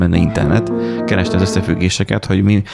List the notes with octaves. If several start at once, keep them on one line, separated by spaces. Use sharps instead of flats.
A2
F3
A#3
D#4
A3
A3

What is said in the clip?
lenne internet, keresne az összefüggéseket, hogy mi...